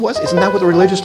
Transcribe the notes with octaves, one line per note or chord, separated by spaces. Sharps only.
D#5
C5
B4
F#4
G4